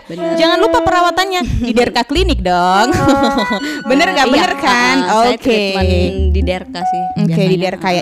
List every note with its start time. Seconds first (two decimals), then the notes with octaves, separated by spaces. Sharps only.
0.18 E4
2.16 A#1
2.73 F#4
2.98 C#4
3.38 B4
3.59 F#6
3.84 C#4
5.81 E2
6.04 C4
6.18 D2
6.42 C4
6.81 F#5
7.17 E3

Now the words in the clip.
bener. Jangan lupa perawatannya di Derka Klinik dong. bener nggak? Iya, Bener kan? ah, ah, saya Oke. treatment di Derka sih. Oke di biasanya, Derka ya.